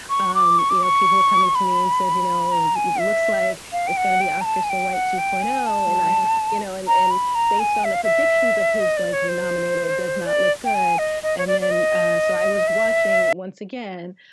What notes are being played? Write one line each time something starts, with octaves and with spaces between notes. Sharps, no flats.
C#6
D6
C#6
D6
C#6
B5
A#5
G#5
E5
F5
G5
F#5
G5
A#5
A5
G#5
G5
F#5
G5
G#5
A5
A#5
B5
A#5
G#5
E5
F5
E5
D#5
D5
C#5
C5
D5
G5
G#5
D#5
D#5
C#5
D5
D5
D#5
E5